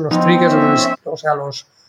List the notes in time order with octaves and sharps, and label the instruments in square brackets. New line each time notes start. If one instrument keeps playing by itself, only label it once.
[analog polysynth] F3 B3 D#4 [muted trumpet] C4
[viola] C#4 E5